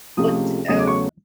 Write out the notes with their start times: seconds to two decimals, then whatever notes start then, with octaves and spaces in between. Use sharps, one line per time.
0.17 C#2 C3 F3 A3 D#6
0.68 E2 C#3 F#3 A3 D#6
0.79 D6
0.87 C#6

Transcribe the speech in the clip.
Und äh,